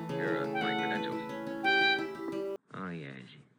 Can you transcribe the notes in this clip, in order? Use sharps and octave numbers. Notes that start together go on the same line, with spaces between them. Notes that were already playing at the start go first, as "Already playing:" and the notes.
Already playing: E3 A3
C#3
E3
A3
G5
A3 F#5
B4
B4
E4
C#4
C#4
G4 G5
G4
E4
G4
G3